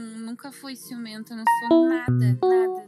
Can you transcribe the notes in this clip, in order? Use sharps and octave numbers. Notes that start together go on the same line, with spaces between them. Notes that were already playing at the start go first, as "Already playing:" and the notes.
A#5
E4
B2
F#4